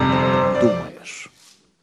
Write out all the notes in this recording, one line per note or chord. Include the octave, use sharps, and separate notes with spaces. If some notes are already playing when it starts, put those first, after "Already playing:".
Already playing: G1 F2 C3 G3
C5
C5
D5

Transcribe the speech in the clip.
Думаешь.